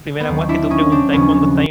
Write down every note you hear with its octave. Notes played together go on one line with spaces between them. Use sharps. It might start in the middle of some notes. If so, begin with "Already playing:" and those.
B3
D#2 D#3 F#3 C4
D4 E4
C#4 D#4
C4 D4
D#2 C#3 F3 B3 C#4